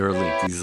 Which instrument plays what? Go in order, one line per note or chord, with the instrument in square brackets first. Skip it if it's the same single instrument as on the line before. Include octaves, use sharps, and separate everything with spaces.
[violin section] B3 E4 G4 C#5